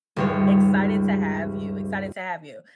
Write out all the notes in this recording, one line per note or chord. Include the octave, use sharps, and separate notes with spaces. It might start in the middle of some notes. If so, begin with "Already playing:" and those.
D#1 C#2 G2 G#3 C#5